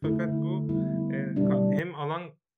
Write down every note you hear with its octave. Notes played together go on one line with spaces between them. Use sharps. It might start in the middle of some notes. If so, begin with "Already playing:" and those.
D3 A3 E4 A4
G3 B3 E4
B2 G3 D4